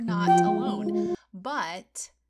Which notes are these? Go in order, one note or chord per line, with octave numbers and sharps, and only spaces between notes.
F3
F4 G5
G#3
G#3
F4